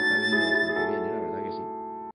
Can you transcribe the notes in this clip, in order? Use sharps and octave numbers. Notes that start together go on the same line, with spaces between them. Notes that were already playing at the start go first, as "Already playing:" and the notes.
Already playing: A3 C#4 D#4 F#4 A6
E4 G#4
E4 G#4
G#4
F#4 A4